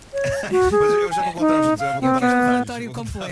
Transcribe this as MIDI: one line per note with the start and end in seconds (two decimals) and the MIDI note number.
0.13 0.40 73
0.51 0.71 66
0.71 1.06 68
1.11 1.28 80
1.40 1.74 63
1.79 2.00 77
2.01 2.18 60
2.21 2.61 59